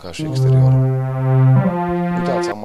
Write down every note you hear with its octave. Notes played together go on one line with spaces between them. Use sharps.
D#3
C3
G3
F3